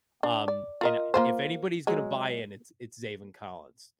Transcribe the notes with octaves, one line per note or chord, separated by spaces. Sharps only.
D4
D5
F4 A#4 D#5
A#3 F4 C5
F#3 G#3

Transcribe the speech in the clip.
Um, and if anybody's going to buy in, it's it's Zaven Collins.